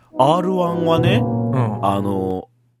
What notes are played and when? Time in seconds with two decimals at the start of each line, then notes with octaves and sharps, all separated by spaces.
0.13 F#3 B3 D#4
0.59 G#2 F3 B3 F#4 B4
0.98 B2
1.06 A#2 F#3 A#3 C#4
1.53 F#2 C#3 G#3
2.01 F3